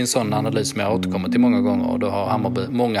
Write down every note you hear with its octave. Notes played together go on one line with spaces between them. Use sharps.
C#3
F#2
B3
B2